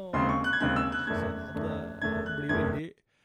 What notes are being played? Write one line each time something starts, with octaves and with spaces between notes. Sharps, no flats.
D#2 C#3 G#3 C4 C6
C#6
F#6
G#6
D#2 C#3 G#3 C4 F#6
E6
F#6
F#1 E2 D#3 A3 G#6
F#1 E2 D#3 A3
F#1 E2 D#3 A3 G#6
F#6
F#1 E2 D#3 A3 G#6